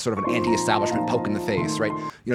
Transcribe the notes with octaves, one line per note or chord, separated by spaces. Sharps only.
C#6
A#2 F3 C4 D#4 C6
A#5
A5
D#5
A#2 F3 C4 D#4 F5
D#3 A3 D#4 C6
C6